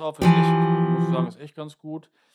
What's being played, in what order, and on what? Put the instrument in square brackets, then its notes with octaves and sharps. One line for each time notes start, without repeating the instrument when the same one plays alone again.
[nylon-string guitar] E3 F3 G4